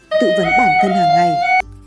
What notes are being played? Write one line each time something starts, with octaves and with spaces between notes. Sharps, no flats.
D#5
F#5
F#5
D#5
F5
F5
F#5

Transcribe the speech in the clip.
Tự vấn bản thân hàng ngày.